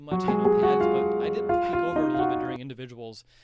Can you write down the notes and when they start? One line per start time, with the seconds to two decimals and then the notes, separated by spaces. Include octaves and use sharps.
0.11 F#3 F#4
0.28 G#3 G#4
0.45 G#3 G#4
0.63 F#4 F#5
0.81 F4 F5
1.49 F4 F5
1.73 F4 F5
1.96 D#4 D#5
2.14 F5
2.19 F#4 F#5